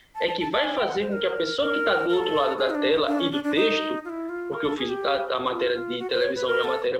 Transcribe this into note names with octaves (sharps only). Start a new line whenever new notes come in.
A5
A5
A5
A5
G#5
G5
F#5
C5
A#4
A#4
A#4
A4
G#4
D#4
D4
D4
C#4
D4
D4
D#4
F4
E4
F4
A#4
A4
G#4
G4
F4
F4
F#4
C5
C#5
B4
A#4
A4